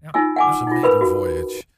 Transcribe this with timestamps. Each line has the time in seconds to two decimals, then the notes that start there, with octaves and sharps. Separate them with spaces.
0.14 D#4 F4 G#5 E6
0.36 F#5 G#5 D6
0.67 D#4 F4
0.83 A#4 B4 B5
1.01 F#4